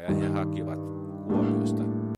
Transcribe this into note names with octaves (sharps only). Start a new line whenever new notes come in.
G2 D#3 G3
A2 G3 A#3 D4